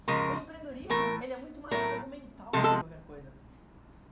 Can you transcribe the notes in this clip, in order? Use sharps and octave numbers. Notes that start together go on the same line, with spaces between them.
C#3 F3 G#3 A#4
A2 E3 A3 A#4
A2 F#3 A3 A#4
C3 F3 G#3 A4
A4